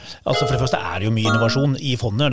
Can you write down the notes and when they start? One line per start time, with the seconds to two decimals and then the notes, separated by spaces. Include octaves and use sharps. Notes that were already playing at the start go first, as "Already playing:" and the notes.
0.33 G#4 A4 B4 D#5 F5 D#6
0.87 C#6
1.25 A#3 G4 D#5 C#6 D#6 F6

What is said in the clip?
altså For det første er det jo mye innovasjon i fondet.